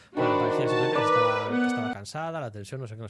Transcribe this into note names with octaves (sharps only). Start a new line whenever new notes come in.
D#3 D4 F#4 C5 B5
F#4 A5
B4 D5 A#5
B3 F#5